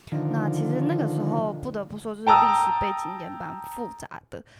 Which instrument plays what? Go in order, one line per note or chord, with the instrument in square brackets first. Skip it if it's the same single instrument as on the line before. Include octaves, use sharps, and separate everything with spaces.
[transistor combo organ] D3 D#3 F3
[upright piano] G5 A5 A#5 D#6 E6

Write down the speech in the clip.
那其实那个时候不得不说，就是历史背景也蛮复杂的。